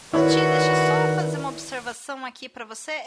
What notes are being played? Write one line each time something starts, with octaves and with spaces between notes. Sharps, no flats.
D#3 E4 F#4 A#4 B4 C#5 D5